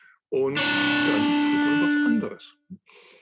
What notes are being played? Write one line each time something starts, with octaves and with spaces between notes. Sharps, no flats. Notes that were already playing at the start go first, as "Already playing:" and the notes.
D4 C#5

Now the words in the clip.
und dann tut man was anderes.